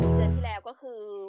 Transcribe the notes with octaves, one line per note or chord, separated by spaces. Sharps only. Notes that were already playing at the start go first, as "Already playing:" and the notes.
Already playing: E2 B2